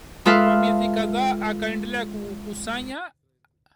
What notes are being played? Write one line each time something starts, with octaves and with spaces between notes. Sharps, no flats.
G#3 F4 A4 B4 E5 F5